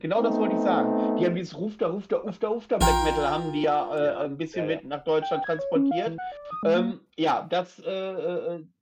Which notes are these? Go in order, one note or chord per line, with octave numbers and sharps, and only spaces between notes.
A3 B3 C4 D#4
A#1 F4 A#4 G5
G5
G#6
C#5
C#4
F5
E3
F#5
D5
D#6
G#3
A#3